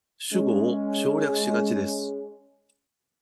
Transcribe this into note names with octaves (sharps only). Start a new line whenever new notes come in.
G#3 C#4